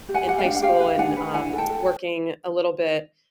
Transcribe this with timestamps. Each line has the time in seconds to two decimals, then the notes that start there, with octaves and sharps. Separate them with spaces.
0.09 G4
0.14 F#5 G#5
0.28 G4 F#5
0.38 F5 G5
0.45 D4
0.55 F#5
0.62 G4 F5 G5
0.80 B4
0.98 D4 F#5 G#5
1.16 B4
1.34 E4 F#5 G#5
1.53 A4
1.58 G5 A5
1.70 A4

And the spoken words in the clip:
in high school and um, working a little bit,